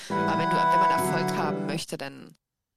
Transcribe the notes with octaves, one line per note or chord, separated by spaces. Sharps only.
E3 G3 E4 B4 F#5
D3 F#3
E3 G3